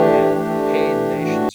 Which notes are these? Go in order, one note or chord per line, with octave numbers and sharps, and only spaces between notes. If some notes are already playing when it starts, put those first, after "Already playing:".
Already playing: E3 A3 D4 G4
E3 A3 D4 G4
A2 E3 A3 D4 F#4